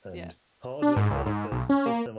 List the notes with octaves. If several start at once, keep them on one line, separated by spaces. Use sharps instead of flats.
D4
G#2
C#2
G#2
B1
C#4
A#3